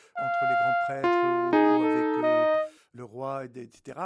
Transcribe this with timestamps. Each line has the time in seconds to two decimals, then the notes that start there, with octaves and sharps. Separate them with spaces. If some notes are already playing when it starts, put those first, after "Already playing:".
0.17 F5
1.04 F4
1.53 D#4 G#4
1.83 A4
2.23 D#5